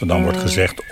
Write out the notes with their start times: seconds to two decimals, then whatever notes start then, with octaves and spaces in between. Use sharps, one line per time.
0.10 F#3